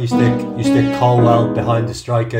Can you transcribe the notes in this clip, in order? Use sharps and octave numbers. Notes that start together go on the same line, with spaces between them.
A#2 G3 A#3 B3 D#4
C#4
E3 G#3 B3 D#4